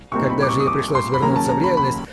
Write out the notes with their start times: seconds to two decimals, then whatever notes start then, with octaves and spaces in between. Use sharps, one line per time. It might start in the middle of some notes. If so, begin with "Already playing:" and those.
0.12 C2 A#2 G3 C4 D#4 C#6
0.30 B5
0.42 D6
0.49 C#6
0.60 D#6
0.67 D6
0.95 C6
1.14 B5
1.22 D#2 C#3 F#3 A#3 C#4 A#5
1.36 A5
1.49 A#5
1.64 B5
1.77 B5